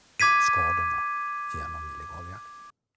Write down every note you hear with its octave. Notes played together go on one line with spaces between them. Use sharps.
D6 G#6 B6 D#7